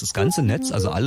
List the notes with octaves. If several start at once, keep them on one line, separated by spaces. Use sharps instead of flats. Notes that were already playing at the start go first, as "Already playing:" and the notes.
G4
G#5
C4
C4
A#4